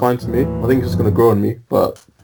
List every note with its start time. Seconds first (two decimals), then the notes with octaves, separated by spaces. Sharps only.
0.20 D#2 A2 E3 F#3
0.80 G1 F2 B2 F3